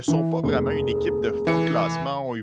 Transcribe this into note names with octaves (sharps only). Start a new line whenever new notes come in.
E3
F1 D#2 G#4
E3 C#7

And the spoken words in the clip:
sont pas vraiment une équipe de fond de classement, ont eu